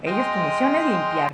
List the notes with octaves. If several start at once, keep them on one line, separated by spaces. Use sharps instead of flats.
G#3 D#5 G5 C6 D#6 F6